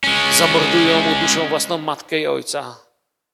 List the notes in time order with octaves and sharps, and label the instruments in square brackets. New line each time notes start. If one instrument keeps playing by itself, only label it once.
[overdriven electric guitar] G#3 C#4